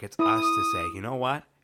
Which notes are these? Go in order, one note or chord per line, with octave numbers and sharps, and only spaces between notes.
E4 D#6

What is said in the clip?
It's us to say, you know what?